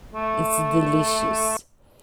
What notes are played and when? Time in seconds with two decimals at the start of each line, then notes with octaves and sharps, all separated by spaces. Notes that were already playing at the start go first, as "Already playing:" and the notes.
0.14 A3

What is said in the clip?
it's delicious.